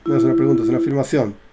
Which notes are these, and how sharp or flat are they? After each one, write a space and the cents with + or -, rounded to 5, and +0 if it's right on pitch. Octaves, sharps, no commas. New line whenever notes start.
E4 +15